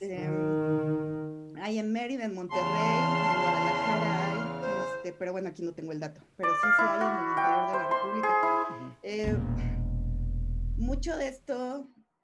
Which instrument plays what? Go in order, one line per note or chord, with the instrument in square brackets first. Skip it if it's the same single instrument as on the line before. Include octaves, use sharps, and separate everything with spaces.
[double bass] D#3
[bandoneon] E2 C#3 [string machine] E3 F6 [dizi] A5 [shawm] C6
[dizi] C5
[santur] D5
F5
E4
F#4
G5
C5
C6
G#4
E4
[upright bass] E1 A#2